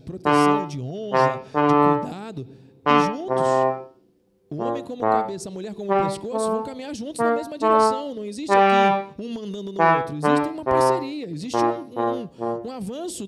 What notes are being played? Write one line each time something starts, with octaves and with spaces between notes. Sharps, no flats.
D3
C3
D3
D3
C3
A#2
A2
G3
A3
A#3
A3
G3
E3
D3
C3
A#2
A#2
A#2